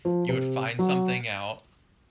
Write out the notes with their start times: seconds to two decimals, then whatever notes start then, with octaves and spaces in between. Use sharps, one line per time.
0.05 F3
0.29 C3
0.79 F#3